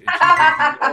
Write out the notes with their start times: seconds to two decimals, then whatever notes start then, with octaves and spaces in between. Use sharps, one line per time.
0.23 C#6
0.30 C6
0.37 B6